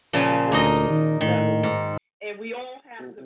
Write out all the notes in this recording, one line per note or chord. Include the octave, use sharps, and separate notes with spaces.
A#2 C#3 F3
D2 A#3 D#4 D#5
D#3
A2 D#3
G#2